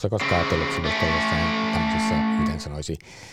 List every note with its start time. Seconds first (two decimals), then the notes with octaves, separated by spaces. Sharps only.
0.21 C#3 C4
0.85 A3 C#4